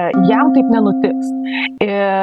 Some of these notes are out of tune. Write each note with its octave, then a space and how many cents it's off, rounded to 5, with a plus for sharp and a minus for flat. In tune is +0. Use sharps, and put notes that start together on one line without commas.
C4 +10 F5 +0